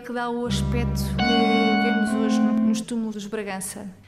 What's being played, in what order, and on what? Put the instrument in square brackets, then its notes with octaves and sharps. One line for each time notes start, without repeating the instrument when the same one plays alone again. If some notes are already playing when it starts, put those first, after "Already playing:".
[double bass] C#2 G3
[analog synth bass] G#3 [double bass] A#3 C#4 [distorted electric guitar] F#5
[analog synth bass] A3 [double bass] C4